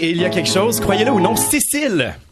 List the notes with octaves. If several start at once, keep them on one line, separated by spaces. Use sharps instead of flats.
A2 E3 G#3 E5
A2 E3 G#3
A2 E3 G#3
F#5
A2 E3 G#3 G#5
A5
C#3 A5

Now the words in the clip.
il y a quelque chose, croyez-le ou non, Cécile.